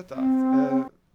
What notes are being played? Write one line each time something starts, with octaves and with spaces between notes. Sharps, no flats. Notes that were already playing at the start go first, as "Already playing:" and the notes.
C4